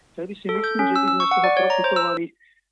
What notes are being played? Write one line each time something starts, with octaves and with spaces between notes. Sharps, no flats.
A4
G6
C#4
E6
E6
C#6
F#5
D5
C#5
A#5
C5
E6